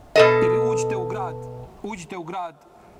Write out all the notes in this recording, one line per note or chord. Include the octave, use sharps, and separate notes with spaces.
B2 A4 D#5